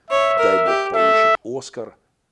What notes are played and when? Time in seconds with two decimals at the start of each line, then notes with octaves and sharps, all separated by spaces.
0.10 C#5 E5
0.39 A#4
0.67 G4
0.95 A4 E5